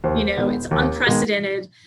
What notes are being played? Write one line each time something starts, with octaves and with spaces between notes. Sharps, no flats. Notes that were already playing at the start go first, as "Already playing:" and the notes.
D#2 C5
D#3 G#3 B3
D#2
D#3 G#3 B3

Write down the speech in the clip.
You know, it's unprecedented.